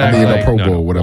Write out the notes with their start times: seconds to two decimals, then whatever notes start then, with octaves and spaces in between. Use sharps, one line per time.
0.03 F5
0.14 A2 D#5